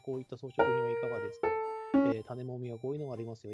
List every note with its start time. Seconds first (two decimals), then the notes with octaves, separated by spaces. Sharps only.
0.59 A#4
1.43 A4
1.94 C#4